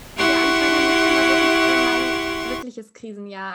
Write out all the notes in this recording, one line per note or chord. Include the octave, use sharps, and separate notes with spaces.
E4 F#4 G4 F#5 C6 C#6